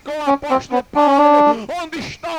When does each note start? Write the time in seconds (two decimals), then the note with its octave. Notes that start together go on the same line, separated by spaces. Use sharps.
0.27 C#4
0.50 C4
0.72 B3
0.95 D4
1.07 C#4
1.18 D4